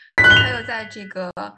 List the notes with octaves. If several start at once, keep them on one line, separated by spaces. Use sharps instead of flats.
B6
F#6
G7
F7